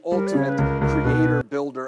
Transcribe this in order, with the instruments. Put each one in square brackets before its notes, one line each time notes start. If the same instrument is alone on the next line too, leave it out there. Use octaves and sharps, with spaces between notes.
[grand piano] G3 [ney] A#4
[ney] D5
[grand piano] C#3 [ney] C#5
[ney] B4
[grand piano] C#2 [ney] A#4
[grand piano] C#2 [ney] A#4
[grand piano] B2 [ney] B4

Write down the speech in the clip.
ultimate creator builder